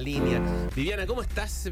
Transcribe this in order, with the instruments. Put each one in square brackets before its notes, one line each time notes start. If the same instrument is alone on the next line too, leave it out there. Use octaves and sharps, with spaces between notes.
[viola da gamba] F2 [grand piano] D3 F3 A3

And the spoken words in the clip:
línea. Viviana, ¿cómo estás?